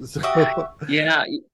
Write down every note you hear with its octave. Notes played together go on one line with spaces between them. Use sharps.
F#4 G4 E5 D#6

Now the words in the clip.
So yeah,